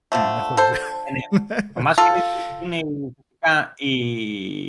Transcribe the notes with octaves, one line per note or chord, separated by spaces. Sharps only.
D3 F3 A3
A4 C5
F4 A4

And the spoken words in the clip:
Μμ. Δεν έχω ιδέα. Το masquerade είναι ουσιαστικά η,